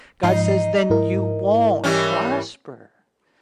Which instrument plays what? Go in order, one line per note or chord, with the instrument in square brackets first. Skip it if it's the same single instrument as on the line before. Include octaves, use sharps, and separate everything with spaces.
[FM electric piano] G#2 F3 C7 [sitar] D#4
[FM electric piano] G#2 E4 A#4
[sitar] E3 G3 C#4